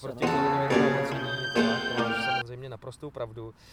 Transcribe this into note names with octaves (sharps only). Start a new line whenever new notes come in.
E2 C#3 G#3 B3 F#4 A4
B1 G2 A#2 G#4 C#5 D5
E4 G6
A#2 G#3 A3 C4 F4 F#5
A2 A#4 D5 G5 F6